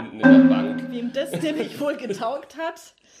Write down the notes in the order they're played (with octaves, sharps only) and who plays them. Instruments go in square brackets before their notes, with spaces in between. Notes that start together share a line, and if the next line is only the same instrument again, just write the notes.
[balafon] E3 B3 C4 D4 C#5